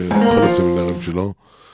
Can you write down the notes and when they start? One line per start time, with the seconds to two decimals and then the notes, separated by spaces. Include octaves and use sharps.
0.11 G#2
0.21 A#3
0.32 A#3
0.42 F3